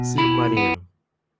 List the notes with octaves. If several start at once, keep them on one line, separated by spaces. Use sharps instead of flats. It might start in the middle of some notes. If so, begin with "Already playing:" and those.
Already playing: B2
E4 B5
B3